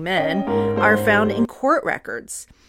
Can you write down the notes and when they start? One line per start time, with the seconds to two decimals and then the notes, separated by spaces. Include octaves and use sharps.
0.17 C#4 D#5 G5
0.47 G#2 A#4
0.77 G#2 C5
1.07 G3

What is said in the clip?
men, are found in court records.